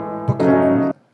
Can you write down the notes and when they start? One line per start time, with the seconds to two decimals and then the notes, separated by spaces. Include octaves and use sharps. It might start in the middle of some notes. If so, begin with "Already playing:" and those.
Already playing: A2 E3 G#3
0.39 C#3 F#3 A3 D#4
0.47 C#4
0.53 D#4